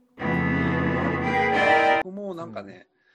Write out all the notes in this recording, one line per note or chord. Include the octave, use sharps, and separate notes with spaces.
F2 C#3 E3 F3 A3 B3
A#3 G#4 B4 G5
E4 A#4 D5 D#5 G5 C6